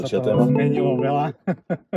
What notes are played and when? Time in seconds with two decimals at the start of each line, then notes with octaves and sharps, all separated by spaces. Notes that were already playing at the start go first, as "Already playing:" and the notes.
0.34 D3 G#3 B3 B4
0.55 A4
0.77 F#4
0.99 A4